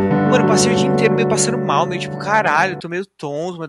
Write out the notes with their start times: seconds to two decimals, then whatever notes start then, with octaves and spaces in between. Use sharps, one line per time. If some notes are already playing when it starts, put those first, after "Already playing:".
Already playing: G2
0.11 D3
0.26 A3
0.43 F#3
0.59 G2
0.76 D3
0.93 A3
1.09 F#3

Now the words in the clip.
Mano, passei o dia inteiro meio passando mal, meio tipo, caralho, tô meio tonto, uma